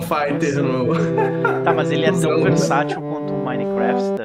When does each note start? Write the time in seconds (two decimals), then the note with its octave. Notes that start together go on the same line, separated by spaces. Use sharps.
0.23 E3
0.51 E3
0.77 E3
1.05 C3
1.33 C3
1.60 E3
1.86 C3
2.13 E3
2.40 D3
2.68 D3
2.95 D3
3.21 G3
3.49 G3
3.76 B3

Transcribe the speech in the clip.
Fighter no. Tá, mas ele é tão Zelda. versátil quanto o Minecraft da